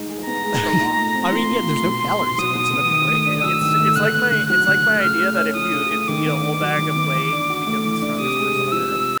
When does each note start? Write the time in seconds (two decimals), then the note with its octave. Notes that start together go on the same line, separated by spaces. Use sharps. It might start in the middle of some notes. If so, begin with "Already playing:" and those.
Already playing: G#3 D#4
0.09 G#4
0.27 B3 A#5
0.44 G#3
0.62 D#4
0.80 A#2
0.97 A3
1.14 C4
1.32 F3 C6
1.50 A#2
1.68 A3
1.85 B2
2.03 B3
2.21 B2
2.38 F#3 D#6
2.55 B2
2.73 B3
2.91 D#3
3.08 A3
3.26 D4
3.43 F#3 E6
3.61 D#3
3.79 A3
3.96 D3 F#6
4.14 A3
4.32 D3
4.49 F#3 F#6
4.68 D3
4.85 A3
5.02 C#3 F6
5.21 A3
5.37 C#4
5.55 F3 D#6
5.73 C#3
5.91 A3
6.08 D#3 D6
6.26 B3
6.43 D4
6.61 F#3
6.78 D#3
6.96 B3
7.15 E3
7.32 D4
7.50 F#4
7.67 A3
7.85 E3
8.02 D4
8.20 C3 D#6
8.38 G#3
8.55 C3
8.72 F3 E6
8.90 C3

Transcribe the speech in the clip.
You'll become the Rock. I mean, yeah, there's no calories in it, so that'd be great. It, yeah. It's it's like my it's like my idea that if you if you eat a whole bag of whey, you become the strongest person on earth,